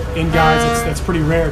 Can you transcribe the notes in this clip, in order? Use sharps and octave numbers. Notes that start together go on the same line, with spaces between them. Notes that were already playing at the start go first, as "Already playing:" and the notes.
Already playing: B4
A#3